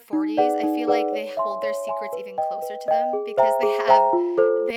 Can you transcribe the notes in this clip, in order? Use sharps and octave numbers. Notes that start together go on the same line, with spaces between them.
D#4
G#4 B4 D5 F#5
D#4
G#4 B4 D5 F#5
C#5
E5 G#5 C6
C#5
E5 G#5 C6
B4
D#5 G5
B4
D#5 G5
G#4
C5 E5 G5 A#5
G#4
C5 E5 G5 A#5
F4
A4 C5